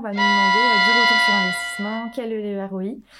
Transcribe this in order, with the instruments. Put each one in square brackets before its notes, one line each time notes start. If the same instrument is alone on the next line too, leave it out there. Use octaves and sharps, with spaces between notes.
[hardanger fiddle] F5 B5